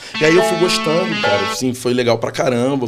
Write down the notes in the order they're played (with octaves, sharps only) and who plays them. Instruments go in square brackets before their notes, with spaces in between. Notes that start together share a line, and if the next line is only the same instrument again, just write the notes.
[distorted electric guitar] A3
[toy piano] A4 E5 G#5
[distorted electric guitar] G#3
[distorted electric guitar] A3 [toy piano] B4 D5 G#5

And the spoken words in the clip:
E aí eu fui gostando, cara. Assim, foi legal pra caramba.